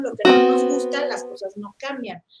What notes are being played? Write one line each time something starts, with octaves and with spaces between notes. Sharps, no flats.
B3 C4 F#4